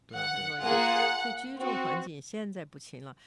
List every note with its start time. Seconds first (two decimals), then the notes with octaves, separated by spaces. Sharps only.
0.14 F#5
0.61 A#3 F4 G#4 F#5
1.57 C4 F#4